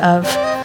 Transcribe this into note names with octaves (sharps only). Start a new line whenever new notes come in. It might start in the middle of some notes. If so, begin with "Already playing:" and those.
C4 D5
D5
D#5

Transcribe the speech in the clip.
of